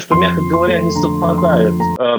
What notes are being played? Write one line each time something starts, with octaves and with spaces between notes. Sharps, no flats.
F2 C6
F3
C6
A3
D3 A#5
F2
C6
F3
A3 A#5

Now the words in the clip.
что, мягко говоря, не совпадает э,